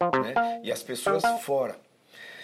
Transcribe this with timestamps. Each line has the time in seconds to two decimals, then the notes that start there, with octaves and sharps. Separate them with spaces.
0.01 F3
0.13 C3
0.36 A#3
1.06 G3
1.24 A#3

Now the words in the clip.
né? E as pessoas fora.